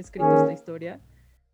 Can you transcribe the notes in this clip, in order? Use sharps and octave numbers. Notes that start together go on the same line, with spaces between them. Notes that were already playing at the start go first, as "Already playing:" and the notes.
D#3 A#3 C#4 G#4